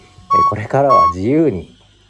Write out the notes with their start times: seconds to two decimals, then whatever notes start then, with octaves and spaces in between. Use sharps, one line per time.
0.31 C#6
0.90 C#6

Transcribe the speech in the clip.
え、これからは自由に